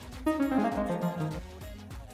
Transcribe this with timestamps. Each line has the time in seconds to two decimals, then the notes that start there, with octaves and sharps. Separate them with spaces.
0.26 D#4
0.40 C#4
0.51 C4
0.58 G#3
0.64 A#3
0.77 G#3
0.89 F3
1.02 F3
1.20 D#3